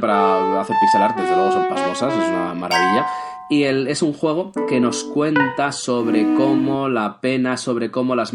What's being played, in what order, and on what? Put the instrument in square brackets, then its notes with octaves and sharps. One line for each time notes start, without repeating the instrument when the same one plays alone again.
[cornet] A4
A5
F#4
C#4
E4
[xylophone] F#5 A#5 C6 G6 G#6 B6
[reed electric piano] B3 D4 A4 B5
[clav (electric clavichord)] B4 A#5
[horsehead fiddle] B3 D#4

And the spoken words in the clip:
para hacer pixel art, desde luego son pasmosas, es una maravilla. Y el, es un juego que nos cuenta sobre cómo la pena, sobre cómo las